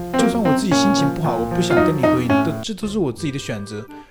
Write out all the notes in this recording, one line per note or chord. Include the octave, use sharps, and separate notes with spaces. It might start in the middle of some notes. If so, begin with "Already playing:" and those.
Already playing: F3
C4
F#3 A#3
F#2 C4
A#2 C#4
F3
A#2
F3
F4
F#3 D#4
F2 D#4
A2 C#4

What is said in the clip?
就算我自己心情不好，我不想跟你合影，都这都是我自己的选择。